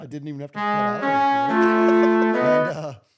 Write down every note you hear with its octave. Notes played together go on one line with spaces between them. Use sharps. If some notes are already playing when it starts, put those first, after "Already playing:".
G#3
C#4
A3 F4
B3 D#5